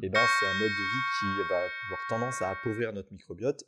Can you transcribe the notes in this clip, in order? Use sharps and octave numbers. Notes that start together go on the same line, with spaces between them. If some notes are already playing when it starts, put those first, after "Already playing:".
C#6 F6 G6 A#6 C#7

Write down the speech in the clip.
eh ben c'est un mode de vie qui va avoir tendance à appauvrir notre microbiote